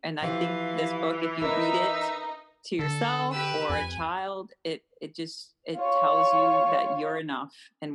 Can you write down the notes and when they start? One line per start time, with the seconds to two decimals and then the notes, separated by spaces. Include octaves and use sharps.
0.22 E3 F3 F4 G4 F5
1.42 D#4 A#4 B4 E5
2.79 D3 A4
3.32 G4 B4 E6
3.70 F2 G#5
5.76 F4 C#5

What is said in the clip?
And I think this book, if you read it to yourself or a child it it just it tells you that you're enough and